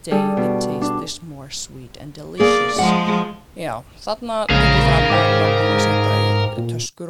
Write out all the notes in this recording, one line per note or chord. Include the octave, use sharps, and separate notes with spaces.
G3 D4 G#4 A4
B2
D4
A#3 G#4 D5
F3 G#3 F#5
A#1 C#3 G#3 G#4 A#4 F5
G#2 C5 G5 D6
A#2